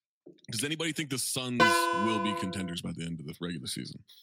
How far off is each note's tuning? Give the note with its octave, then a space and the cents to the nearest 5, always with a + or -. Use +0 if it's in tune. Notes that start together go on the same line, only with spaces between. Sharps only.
F4 -40 B4 +20